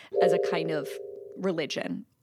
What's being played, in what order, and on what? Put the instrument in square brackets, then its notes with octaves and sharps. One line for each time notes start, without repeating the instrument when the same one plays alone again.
[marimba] G4 G#4 A#4 C5 D5 F5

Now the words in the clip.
as a kind of religion